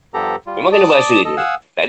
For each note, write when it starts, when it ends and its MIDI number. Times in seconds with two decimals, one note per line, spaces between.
0.14 0.36 43
0.14 0.36 53
0.14 0.36 59
0.14 0.36 67
0.14 0.36 69
0.14 0.36 82
0.47 0.68 55
0.47 0.68 65
0.72 1.21 74
0.72 1.21 81
0.72 1.21 86
0.72 1.21 87
1.25 1.36 69
1.25 1.36 75
1.37 1.55 77
1.37 1.55 78
1.37 1.55 80
1.37 1.55 87
1.37 1.55 88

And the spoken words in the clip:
Memang kena paksa dia. Tak